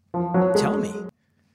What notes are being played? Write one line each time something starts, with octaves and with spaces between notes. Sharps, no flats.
F3
F#3
G#3